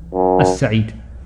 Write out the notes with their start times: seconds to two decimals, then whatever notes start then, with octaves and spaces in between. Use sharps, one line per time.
0.14 F#2